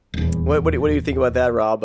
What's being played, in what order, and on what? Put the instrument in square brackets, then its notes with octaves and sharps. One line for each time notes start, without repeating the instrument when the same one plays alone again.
[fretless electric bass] D#1 E2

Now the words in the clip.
what what do, what do you think about that, Rob?